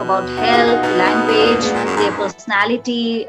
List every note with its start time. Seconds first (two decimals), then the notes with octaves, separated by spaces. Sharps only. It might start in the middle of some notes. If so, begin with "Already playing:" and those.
Already playing: B2
0.37 D#4 F#4
0.52 F4 G#4
0.67 D#4 F#4
0.82 B2 B3 D#4
1.05 B3 D#4
1.28 B3 D#4
1.40 D4 F4
1.46 B3
1.51 A#3
1.62 G#3 B3
1.74 A#2 G#3
1.85 F#2
1.96 G#2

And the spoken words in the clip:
about health language their personality